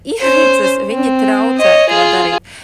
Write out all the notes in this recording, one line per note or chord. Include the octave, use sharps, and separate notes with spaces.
C#4 C5
C4
C#5 D#5
F4 G#4